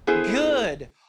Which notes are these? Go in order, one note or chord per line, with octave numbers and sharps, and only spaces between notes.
B3 E4 G#4 A4 C5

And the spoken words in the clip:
good